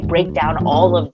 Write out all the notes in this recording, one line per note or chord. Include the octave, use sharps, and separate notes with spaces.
D#2 G#2
E3 F#3
D2
G1 A2
A2 F3 G3
G#2 G#3 A#3 C#4